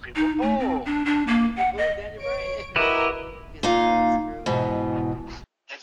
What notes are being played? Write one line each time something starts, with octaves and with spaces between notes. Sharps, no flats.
D#4
A3
C4
D4
D4
A#3
F#5
D#5
C#5 D7
E4 F#4 G4 A#4 B4 D#5
A#2 D#4 F5
G#2 B2 E3